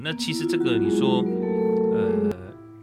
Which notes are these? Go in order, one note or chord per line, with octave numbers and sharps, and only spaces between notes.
B3
A#3
E4
F4
E4
F#3 F#4
G#3 G#4
F#3 F#4
A#3 A#4
A3 A4
A3 A4
G#3 G#4